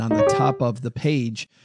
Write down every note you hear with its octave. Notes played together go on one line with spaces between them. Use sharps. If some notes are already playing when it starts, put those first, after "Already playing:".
D#4
C#5
G4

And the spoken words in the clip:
on the top of the page,